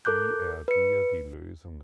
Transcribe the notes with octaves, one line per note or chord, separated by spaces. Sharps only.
A4 A#4 D6 F#6 G6
B4 C#7